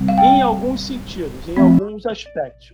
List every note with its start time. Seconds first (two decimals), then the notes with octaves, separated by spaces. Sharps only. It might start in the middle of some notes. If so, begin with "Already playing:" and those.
Already playing: C3 G3 C4
0.08 F5
0.18 G5
1.57 F3 A3 C4